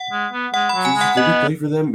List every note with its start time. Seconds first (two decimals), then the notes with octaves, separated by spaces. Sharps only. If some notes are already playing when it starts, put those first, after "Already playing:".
Already playing: F#5
0.12 G#3
0.33 B3
0.54 G#3 F#5
0.69 B5
0.75 F#3
0.85 G#5
0.95 G#3
1.01 F#5
1.16 B3 D#5